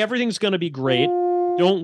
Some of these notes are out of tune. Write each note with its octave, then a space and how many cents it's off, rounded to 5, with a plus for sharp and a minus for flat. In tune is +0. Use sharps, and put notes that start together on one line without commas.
F4 +20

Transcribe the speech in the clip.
everything's going to be great." Don't